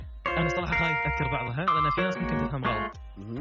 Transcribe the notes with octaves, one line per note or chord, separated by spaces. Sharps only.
F4 C5 C#5
A#4 F5
C6 D6 E6
F#3 A#4 C#5
G#3 A#3 F#4 C#5
G#3 A3 F4 C#6